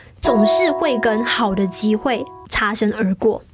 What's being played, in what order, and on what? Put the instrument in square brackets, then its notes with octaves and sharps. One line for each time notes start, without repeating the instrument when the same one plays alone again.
[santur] E4 F#4 F5 A#5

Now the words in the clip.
总是会跟好的机会擦身而过。